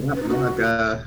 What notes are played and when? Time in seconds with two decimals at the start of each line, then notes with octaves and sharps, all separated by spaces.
0.09 C#4
0.16 B4
0.22 D#4
0.29 F#4